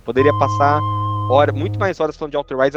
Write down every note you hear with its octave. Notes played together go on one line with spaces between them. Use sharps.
G#2 C6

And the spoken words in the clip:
Poderia passar hora, muito mais horas falando de Outer Wilds.